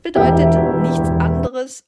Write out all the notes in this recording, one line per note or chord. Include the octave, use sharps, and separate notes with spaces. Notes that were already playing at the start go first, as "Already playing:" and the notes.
E1 E4 G4
E2
E1